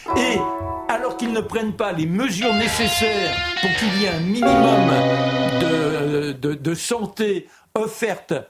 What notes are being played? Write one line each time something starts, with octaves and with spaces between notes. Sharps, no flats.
F#3 E4 A4
F5
D#2
F4
F4
F#4
C#2
D5
C3 C#4 F#4 G4 B4 C#5 D#5 F5